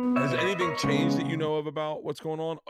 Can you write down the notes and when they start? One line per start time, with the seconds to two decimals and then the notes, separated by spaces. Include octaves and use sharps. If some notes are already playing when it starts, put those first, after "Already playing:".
Already playing: B3
0.16 C#5 E5
0.38 B4 D#5
0.61 A#4 C#5
0.83 C#3 G#3 B3